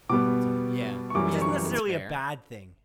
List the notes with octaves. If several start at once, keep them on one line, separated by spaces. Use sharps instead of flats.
B2 G3 B3 D6
C#6
F#2 E3 G3 D6
C#6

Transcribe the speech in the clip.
the whole time. Yeah, Which yeah, isn't necessarily a bad thing.